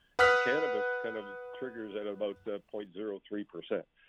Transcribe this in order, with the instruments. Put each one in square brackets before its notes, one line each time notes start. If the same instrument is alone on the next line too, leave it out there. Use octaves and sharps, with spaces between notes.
[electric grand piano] B4 F#5 D#6 F6 F#6 B6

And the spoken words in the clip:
and cannabis kind of triggers at about uh, 0.03 percent